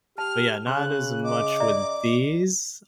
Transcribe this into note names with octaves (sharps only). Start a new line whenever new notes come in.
G4 A5 F6
C#3 C6 F#6
D#5 D6
D5 E5 A#5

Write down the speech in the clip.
but yeah, not as much with these.